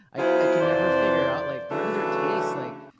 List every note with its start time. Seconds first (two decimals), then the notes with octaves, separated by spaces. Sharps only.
0.18 F#3 B3 E4 F4 G#4 C5
0.60 F2 C3 E3 C5 D5
1.71 C#3 E3 F#3 A3 D4 E4